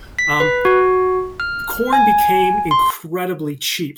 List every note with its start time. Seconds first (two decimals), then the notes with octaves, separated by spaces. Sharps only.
0.19 B6
0.40 B4
0.65 F#4
1.40 F6
1.93 G#5
2.71 C6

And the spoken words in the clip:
Um, corn became incredibly cheap.